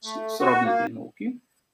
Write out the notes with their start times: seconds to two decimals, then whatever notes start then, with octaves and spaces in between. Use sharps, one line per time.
0.04 A3
0.40 F#4
0.64 A#3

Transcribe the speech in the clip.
сродните науки,